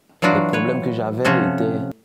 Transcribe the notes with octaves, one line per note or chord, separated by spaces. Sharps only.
E3 F#3 D4 F4 F#4
B4 C#5
C3 F3 C#4 F#4 A4